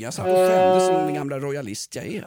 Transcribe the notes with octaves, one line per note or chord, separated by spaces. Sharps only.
F#3